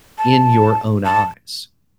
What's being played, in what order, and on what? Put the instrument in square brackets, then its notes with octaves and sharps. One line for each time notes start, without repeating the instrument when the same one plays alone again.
[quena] A5
A5